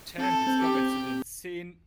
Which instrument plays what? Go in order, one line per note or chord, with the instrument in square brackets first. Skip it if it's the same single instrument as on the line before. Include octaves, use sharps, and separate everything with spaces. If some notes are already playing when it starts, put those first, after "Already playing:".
[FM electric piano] C4 [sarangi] A4
[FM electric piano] C4
[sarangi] G4
[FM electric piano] C4